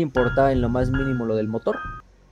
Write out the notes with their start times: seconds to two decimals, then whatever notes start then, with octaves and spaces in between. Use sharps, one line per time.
0.16 C3 F6 G#6
0.29 A#2
0.42 C3
0.55 F2
0.68 G2
0.81 G#2
0.94 A#2 F6 G#6
1.72 D#6 G6
1.85 A#2